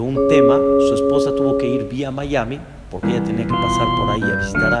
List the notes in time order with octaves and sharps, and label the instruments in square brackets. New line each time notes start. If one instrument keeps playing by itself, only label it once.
[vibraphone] C#4 G#4 C#5 D6
[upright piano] C2 E3
[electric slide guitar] B2 F4 [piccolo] C6
[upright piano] G2 [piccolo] G6
[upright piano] D3 [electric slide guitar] F#3 A3 [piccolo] F6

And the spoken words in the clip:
un tema, su esposa tuvo que ir vía Miami, porque ella tenía que pasar por ahí a visitar a